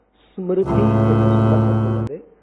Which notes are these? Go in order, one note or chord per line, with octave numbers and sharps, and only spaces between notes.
C#2 A2